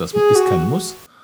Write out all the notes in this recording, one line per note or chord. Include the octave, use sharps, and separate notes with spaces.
G#4
F#4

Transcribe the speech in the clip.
Das ist kein Muss,